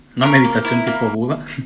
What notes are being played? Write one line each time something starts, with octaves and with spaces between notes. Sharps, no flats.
C#4 A#4
A#3
E4
A#3